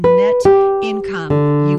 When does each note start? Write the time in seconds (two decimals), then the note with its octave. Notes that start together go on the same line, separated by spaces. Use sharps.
0.04 B4
0.45 G4
1.30 D3